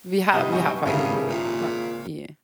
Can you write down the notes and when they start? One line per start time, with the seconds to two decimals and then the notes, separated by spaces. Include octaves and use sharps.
0.33 G2 C3 G3 B3 D#4 E4 D#5
0.52 F#3 F#4 G#5 G6
0.86 G#1 G2 C#3 E4 G#4 A#4
1.29 A#2